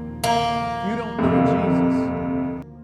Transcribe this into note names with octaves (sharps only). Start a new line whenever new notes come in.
A#3
F2 C3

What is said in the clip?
If you don't know Jesus,